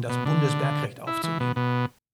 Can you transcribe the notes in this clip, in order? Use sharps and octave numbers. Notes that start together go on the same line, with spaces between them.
B2
D3
E4
E3
B2
B2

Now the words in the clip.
das Bundesbergrecht aufzunehmen.